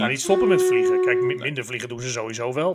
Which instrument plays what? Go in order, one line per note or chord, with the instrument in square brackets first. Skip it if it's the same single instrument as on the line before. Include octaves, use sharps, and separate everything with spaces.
[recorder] F4
F#4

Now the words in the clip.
gaan niet stoppen met vliegen. Kijk, minder vliegen doen ze sowieso wel.